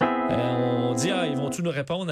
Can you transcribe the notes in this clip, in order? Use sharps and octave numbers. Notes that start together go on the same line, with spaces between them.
B3 C4 E4 G#4 E5